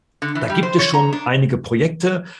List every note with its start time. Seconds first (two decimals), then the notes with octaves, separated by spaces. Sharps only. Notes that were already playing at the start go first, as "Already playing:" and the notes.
0.22 D3
0.35 E3
0.50 G3
0.63 C5
0.79 C#5
0.94 A#5
1.13 D4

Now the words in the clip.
da gibt es schon einige Projekte.